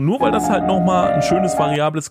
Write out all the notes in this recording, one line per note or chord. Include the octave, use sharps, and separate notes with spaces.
D2 D3 F3 G#5
F#5
F5 G#5
D#5 F#5
D#5
D5 F5
D#5 F#5
F5 G#5